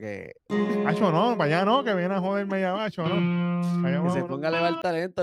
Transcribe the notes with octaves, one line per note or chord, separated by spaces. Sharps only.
F#3 G#3 F4
F3
E4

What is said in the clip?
que, Hacho, no, para allá no, que viene a joderme allá abajo, no. Allá que se no. ponga a elevar talento,